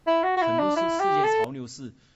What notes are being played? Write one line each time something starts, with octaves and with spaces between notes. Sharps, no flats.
E4
F#4
F#4
E4
D4
E4
G4
A4